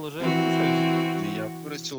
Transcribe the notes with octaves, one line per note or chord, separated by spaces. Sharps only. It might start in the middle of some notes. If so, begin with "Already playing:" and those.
E3 C4 F#4